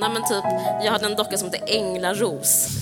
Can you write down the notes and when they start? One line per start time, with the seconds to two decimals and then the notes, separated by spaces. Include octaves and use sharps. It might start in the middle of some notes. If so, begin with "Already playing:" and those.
0.02 C#2 G#5 B5
0.23 F#5 A5
0.44 B2 F#3 E5 G#5
0.57 E5
0.65 D#5 F#5
0.87 F#2
1.30 D#3 G#3
1.61 D#5
1.72 D#2 C#5 E5
2.15 C#3 G#3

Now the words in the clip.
Nej, men typ, jag hade en docka som hette Änglaros.